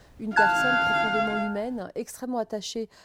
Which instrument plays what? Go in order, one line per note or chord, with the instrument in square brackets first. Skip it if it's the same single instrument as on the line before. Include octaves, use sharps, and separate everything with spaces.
[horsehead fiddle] F5 [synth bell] A5 F#6 G#6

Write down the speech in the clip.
une personne profondément humaine, extrêmement attachée